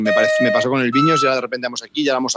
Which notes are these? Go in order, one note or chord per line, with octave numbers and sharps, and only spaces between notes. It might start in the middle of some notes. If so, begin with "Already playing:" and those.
D#5
E6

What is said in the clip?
Me, parece, me pasó con el Viños y ahora de repente vamos aquí, ya vamos